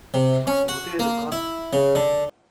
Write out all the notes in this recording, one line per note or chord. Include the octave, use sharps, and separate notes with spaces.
C3
C#4
F#4
A#3
E4
C#3
D3